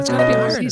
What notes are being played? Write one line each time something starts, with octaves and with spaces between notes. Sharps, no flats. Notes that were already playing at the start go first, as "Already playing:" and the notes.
Already playing: C#4
B2
D#5
A3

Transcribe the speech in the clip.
It's got to be higher See, than that.